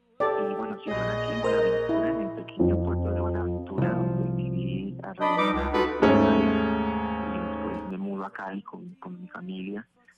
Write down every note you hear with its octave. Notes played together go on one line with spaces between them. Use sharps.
G4 A4 D5
A#1 G#4 D#5
A#4 C5
E4
F2
C2 F3
D4 D#5 B5
G3 D#4 B4 D6
C#2
D4 D#4 F4 F#4 A4 B4
D#2 G#2 G#3 A3 C#4